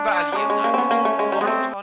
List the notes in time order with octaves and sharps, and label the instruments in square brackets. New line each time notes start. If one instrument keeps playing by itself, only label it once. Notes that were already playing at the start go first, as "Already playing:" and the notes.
Already playing: [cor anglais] D4
[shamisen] G3 [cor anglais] D4
[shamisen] G#3 [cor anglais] C#4
[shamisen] G#3
A#3
C4
B3
A#3
A3
G#3
G3
[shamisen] G#3 [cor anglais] B3
[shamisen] A3 [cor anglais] C4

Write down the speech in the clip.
و علی ابن ابی طالب. آقا تا